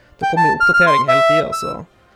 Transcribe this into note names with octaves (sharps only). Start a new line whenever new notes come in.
G5
A5
F6
F6
C6
E5
E6